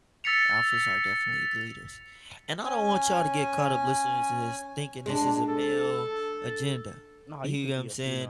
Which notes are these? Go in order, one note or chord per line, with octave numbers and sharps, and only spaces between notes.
E6 A6 B6 C#7 F7
C#4 G#5
G#3 D4
A4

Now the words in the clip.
alphas are definitely the leaders. And I don't want y'all to get caught up listening to this thinking this is a male agenda. No, You you know what I'm saying?